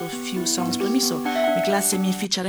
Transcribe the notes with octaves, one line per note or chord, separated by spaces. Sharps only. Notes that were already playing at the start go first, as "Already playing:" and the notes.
Already playing: G4 F#5
B3
E4
B3
G4
B3
D4 F#5
E5
D4 F#5
G4
D4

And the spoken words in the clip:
lo few songs blame me. So me glad se me feature